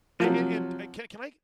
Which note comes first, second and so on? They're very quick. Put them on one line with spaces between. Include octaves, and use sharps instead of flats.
F3 F#3 C3